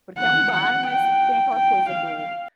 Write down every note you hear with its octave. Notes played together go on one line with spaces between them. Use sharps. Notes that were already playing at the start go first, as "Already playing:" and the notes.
F#5
F#5
G5
G5
F5